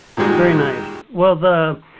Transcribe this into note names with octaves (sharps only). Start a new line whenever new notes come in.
A#2 D#3 G3 G#3 F#4